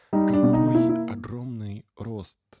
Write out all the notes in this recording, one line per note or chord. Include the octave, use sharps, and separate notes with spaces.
G3 D#4
D4
B2
D#4
D#4
A#3 E4
E4